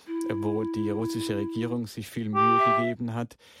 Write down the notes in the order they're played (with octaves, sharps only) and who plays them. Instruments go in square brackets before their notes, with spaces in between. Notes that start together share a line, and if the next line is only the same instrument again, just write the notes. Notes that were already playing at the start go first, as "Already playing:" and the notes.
[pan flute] E4
[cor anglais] G4
[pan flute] E5